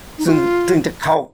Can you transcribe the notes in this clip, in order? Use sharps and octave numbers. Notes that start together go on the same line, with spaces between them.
D#4
F#4
F4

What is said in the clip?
ซึ่งซึ่งจะเข้า